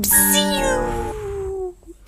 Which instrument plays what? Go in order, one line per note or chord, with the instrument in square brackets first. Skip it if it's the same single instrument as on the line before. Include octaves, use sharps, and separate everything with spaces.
[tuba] G3 [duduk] D4 [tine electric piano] A#5 G#6 A#6
[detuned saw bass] D1 [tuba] A#2 [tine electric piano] G#5